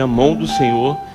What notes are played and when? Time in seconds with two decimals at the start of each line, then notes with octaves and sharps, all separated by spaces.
0.19 A3
0.49 G5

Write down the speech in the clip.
a mão do Senhor